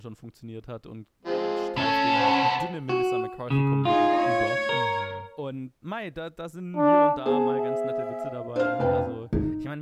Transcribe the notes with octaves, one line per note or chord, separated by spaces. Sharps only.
F3 G#3 C4
C2 A3 C#4 A4
C5 F#5 B5
F#4
C#3
D#4 F4 G#4
C#5
A#4
D4
B3 G#4 C5 A5
E5
D4 C5 F5 F6
F1 B4 G5
D#4